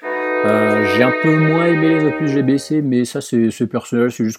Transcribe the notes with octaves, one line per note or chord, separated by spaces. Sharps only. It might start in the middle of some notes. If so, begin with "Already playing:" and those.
A3 D#4 F#4 B4
D#2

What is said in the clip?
Euh, j'ai un peu moins aimé les opus GBC, mais ça c'est personnel, c'est juste